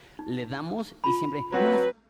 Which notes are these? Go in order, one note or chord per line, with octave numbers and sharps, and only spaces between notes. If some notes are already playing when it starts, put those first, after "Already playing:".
D#4
F4 B5
F#3 C4 F#4 B4